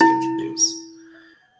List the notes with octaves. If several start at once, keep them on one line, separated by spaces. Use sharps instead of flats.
E4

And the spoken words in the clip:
o que é de Deus.